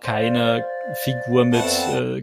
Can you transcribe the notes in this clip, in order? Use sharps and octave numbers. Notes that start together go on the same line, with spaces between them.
C5 D5 F5
F2 A3 B3 C4 F#5 A5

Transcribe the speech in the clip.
keine Figur mit äh,